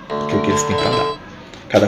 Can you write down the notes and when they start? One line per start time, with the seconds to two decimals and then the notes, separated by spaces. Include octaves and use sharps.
0.10 D2
0.30 D2
0.51 D3
0.71 D3
0.78 E5
0.85 D5
0.91 D3 E5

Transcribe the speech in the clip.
porque é o que eles têm para dar. Cada